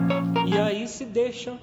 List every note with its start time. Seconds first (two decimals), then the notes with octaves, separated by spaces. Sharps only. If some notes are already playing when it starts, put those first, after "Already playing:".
Already playing: A#2 F3 A#3 C#4
0.10 C#5
0.36 A#4
0.52 G#4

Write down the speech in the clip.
e aí se deixam